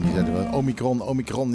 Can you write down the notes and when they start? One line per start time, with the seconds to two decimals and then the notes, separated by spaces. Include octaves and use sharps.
0.04 F3
0.09 A#3
0.15 F#3
0.20 A#3